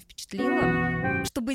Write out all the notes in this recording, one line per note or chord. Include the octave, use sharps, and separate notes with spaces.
B3 C#4 F#4
B1 F#2 E3
G#1 F#2 G4 C5 G5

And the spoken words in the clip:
впечатлило чтобы